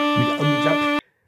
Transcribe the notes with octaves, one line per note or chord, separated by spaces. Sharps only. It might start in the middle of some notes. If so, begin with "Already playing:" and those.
Already playing: D4
D4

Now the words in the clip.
Und ich, und ich glaube,